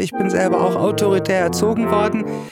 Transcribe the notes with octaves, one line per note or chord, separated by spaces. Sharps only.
A#3 C4 E4 G#4 G5
F3 A#3 E4 F4 G4
A2 D#3
F2 B2
F2 C3
D2 G2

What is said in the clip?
Ich bin selber auch autoritär erzogen worden.